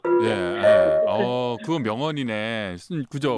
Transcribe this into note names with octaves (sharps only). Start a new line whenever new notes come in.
F4 B4
G4 C#5 D#5